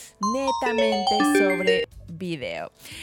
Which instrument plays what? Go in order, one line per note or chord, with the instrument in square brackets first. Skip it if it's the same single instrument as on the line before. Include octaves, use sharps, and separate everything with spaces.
[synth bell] C6
A#5
A4
C#5
F#5
G5
D4
G4
C7
A#4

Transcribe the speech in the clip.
netamente sobre video.